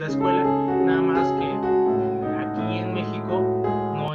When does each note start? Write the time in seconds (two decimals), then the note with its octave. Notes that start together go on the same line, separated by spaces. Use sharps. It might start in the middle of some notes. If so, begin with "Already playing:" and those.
Already playing: G#3 D#4
0.08 C#3
0.20 A4
0.44 C#3 G#4
0.68 F#4
0.79 C#3
0.91 F#4
1.15 C#3 G#4
1.38 G#4
1.50 G#3
1.63 F#4
1.86 A2
2.22 D#4
2.57 A2
2.93 G#3
3.28 A2 F#4
3.64 G#3 G#4